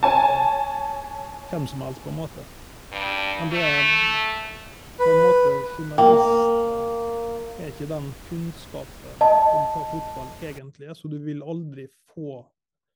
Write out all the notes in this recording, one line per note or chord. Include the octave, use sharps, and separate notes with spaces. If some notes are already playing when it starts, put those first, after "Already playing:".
C#5 G#5 A5
G2
A3
B4
A#3 G5
D#5 A5